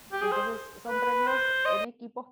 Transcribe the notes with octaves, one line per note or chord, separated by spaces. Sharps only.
G4
G#4
C5
B4
C5
D#5